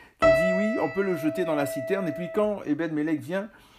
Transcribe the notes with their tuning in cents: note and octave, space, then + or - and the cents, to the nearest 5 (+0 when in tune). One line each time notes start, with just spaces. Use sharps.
E5 -20